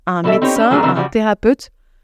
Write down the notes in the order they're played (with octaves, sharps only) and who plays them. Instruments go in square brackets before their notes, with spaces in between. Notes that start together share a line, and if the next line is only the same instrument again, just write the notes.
[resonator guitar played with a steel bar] B2 D3 G3 G#3 A4 E5
C4 D#4 G4 B4 C#5
C#4 D4
A#2 F3 F#3 A3 A#3 G#4
C#3 E3 G3 C4 D4 A#4
C#3 F3 G3 F#4 D5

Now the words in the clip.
à un médecin, à un thérapeute.